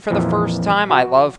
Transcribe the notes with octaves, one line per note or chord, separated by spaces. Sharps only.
F2 A#2 E3 F3
F#4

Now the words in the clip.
for the first time. I love